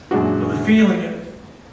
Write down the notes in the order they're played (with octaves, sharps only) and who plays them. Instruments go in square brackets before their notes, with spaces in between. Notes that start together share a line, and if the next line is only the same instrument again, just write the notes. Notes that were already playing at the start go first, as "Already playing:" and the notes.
[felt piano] F#2 A#2 G#3 D4 F#4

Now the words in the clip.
of the feeling it.